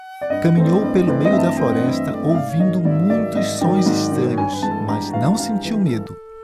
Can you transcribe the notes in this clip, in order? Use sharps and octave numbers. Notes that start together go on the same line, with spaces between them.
D5
G2 D#5
E3 A3 C4
G2
E3 A3 C4
D#5
G2 E5
E3 A3 C4
G2
E3 A3 C4
E5
G#2 F5
D#3 F#3 D#5
G#2 D5
D#3 F#3 D5
G#2 D#5
D#3 F#3 G5
G#2
D#3 F#3
G2 G#5
E3 G#3 A5
G2 A#5
E3 G#3 F5
G2 F5
E3 G#3